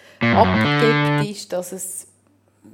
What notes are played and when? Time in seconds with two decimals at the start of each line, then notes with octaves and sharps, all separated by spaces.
0.23 A#2
0.33 G2
0.44 F#2
0.54 A2
0.65 D3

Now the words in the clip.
abgibt ist, dass es